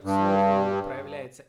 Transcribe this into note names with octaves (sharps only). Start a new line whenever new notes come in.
G2